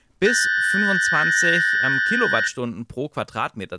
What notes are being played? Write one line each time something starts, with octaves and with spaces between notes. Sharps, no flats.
F#6 G6 A6 A#6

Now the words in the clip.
bis 25 ähm, Kilowattstunden pro Quadratmeter.